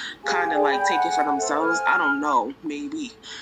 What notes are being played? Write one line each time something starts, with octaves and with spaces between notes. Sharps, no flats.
G4 G#4 F5 G#5
G#4 D5 G5
G5 B5
F#5 G#5
A4 B4 C5 E5
G#5 F6